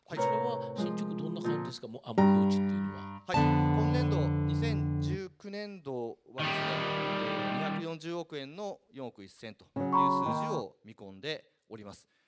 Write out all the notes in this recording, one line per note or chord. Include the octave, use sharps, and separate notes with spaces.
A2 C3 A#4 B4 C#5 A#5
F3 G#3 C4
A#2 D3 F3 A#4 G6
G2 G3 A#5
F2 D3 F3 B3 D5 A5
D#3 G3
C#3 F#3
A#5 B5 C#6
D#3 A#3 G5